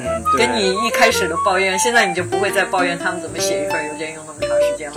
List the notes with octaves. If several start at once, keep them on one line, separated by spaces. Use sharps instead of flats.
E5
D#6
A5
B4
C#6
C5
A#4
C#6
D5
A5
G5
G4
A#3
C#4
E4
G3
A5
D5
B4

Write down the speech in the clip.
嗯对跟你一开始的抱怨，现在你就不会再抱怨他们怎么写一份邮件用那么长时间了？